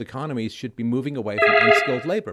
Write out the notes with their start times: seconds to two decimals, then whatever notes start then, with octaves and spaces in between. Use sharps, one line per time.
1.38 E5
1.42 G#4
1.46 F5